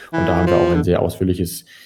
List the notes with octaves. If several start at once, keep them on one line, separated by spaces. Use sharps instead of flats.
E3
F3
D3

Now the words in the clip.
und da haben wir auch ein sehr ausführliches